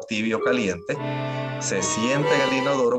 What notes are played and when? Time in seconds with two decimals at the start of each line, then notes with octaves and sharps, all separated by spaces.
0.39 F#4 G#4 D6
0.95 C3 A3 D4 B5
1.77 D#4 C#6
2.22 F#4 G4 A4 B4 C#5 B5